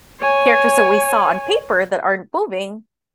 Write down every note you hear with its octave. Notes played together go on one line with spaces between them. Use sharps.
C#5 G#5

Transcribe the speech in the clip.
characters that we saw on paper that aren't moving